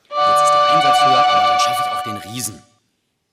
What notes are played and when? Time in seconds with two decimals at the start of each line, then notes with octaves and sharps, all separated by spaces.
0.13 D5 F#5